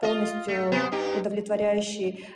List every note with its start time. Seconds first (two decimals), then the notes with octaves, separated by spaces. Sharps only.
0.03 F4 D#5
0.48 A3
0.72 C3 B3 C5
0.92 G2 D#4 G4